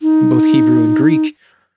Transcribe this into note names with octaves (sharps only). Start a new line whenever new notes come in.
D#4